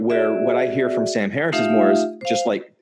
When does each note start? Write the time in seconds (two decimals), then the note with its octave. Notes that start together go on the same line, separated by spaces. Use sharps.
0.10 F#4 G#4 D5 E5
1.52 A3 D#4 F4 G4 E5 F5
2.21 C5 F5